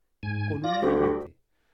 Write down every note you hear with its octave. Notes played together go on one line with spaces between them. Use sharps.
G#2 G#5
F4 D5 A#6
D2 G3 F#4 G4